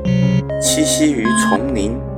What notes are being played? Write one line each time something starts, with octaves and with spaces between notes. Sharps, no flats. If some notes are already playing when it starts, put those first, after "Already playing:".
C3 F#3
D#5
A3 C6 G#6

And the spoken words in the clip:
栖息于丛林、